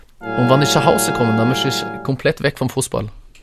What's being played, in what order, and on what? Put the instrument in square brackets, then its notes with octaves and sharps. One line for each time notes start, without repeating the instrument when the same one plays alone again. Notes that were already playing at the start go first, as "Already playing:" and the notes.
[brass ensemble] A2 F#3 G3 F5 G#5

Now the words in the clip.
Und wenn ich nach Hause komme, dann möchte ich komplett weg vom Fußball.